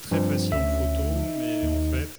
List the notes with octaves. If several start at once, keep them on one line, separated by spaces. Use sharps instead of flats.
G2 F3 C4
D2 C#4 E5
D#4
D#2